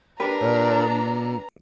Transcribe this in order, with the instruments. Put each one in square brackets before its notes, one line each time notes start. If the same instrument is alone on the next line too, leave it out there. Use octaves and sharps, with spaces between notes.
[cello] D4 [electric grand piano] G4 A#4 G5 [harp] B4 [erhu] A#5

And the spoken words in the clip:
Ähm,